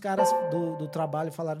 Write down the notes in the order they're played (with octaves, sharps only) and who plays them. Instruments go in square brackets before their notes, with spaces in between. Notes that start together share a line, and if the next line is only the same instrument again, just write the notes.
[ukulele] C5 D5 A5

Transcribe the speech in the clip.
caras do, do trabalho falaram: